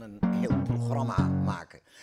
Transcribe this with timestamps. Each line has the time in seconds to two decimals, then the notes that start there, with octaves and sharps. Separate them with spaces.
0.23 F#3 A#3
0.50 F#2 C3 G3 C#4
0.69 A#2
1.18 F#2 C#3 F#3